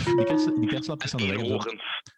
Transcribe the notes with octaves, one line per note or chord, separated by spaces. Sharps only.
F4
C#5
D#4